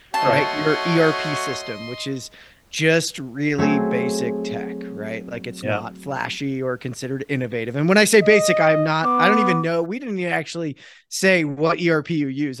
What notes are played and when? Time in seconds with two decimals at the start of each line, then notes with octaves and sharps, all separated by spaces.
0.14 A3 F#4 C#5 D#5 A5 C6
3.58 F#3 A3 C4 G#4
8.23 D#5
9.04 B3 D6